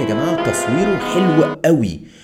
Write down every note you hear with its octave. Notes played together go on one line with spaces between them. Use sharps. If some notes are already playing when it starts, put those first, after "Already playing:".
Already playing: E3 A3 C4 E4
C3 G#3 B3 F4
G#2 E3 G#3 B3